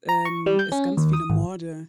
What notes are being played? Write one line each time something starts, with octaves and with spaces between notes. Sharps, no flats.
A#5
C#6
G3
G6
C#4
D#2
D#6
G#1